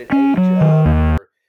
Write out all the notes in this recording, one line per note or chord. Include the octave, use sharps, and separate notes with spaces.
C#4
F#3
D#3
D#2